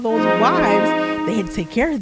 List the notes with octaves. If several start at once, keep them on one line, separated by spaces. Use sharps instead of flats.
F3 G#3 C4 D#4
D#4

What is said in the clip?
those wives, they had to take care of